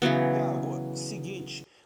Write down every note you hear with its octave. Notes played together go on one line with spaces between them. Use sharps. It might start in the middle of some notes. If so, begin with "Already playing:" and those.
C#3 E3 F#3 B3